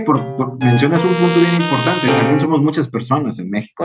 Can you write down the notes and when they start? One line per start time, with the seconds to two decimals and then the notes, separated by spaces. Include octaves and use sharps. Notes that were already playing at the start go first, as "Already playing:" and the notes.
0.15 C#3 G4
0.61 D3 G#5
0.96 A#3 A#4 B4
1.59 D#4
2.07 C#3 C4 G4 A4 F5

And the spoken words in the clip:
Por, mencionas un punto bien importante. También somos muchas personas en México.